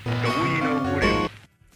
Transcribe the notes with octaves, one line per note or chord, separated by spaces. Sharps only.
A1 A#2 B3
F#4 D#5
C#3
C4 D5 F5
F#2 F#4 C#5
A1 G#2 F3 A#3 F#4